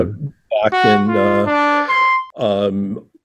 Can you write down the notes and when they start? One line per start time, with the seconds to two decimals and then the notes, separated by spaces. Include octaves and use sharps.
0.72 F#4
1.08 F4
1.47 D4
1.89 C6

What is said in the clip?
uh, hmm. back in uh, um,